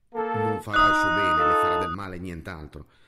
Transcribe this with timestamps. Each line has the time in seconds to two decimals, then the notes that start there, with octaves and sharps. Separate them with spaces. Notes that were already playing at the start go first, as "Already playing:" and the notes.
0.14 A#3 A4
0.74 D#4 D#6 F#6
1.38 D#4 F4 A4